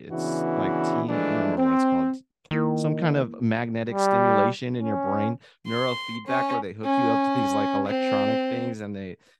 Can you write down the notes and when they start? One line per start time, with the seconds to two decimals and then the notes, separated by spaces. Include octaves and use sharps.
0.11 C#3 E3 B3 D4 E4 F#4
1.08 E3 F3 G#3 A3 D4
1.57 C4
2.51 D#3 A#3 E4 A#4
3.89 G3
4.79 C#4
5.67 C6
6.27 C#4
6.84 C#4
7.87 C4